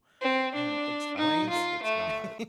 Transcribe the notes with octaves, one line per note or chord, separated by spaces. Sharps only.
C4
D4
D#4
F4
A3